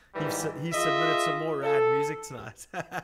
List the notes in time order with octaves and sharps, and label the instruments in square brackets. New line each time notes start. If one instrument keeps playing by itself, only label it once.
[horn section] G#2 D#3 E3 G3
F4 G#4 D#5 E5
A4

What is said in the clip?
he's su- he submitted some more rad music tonight.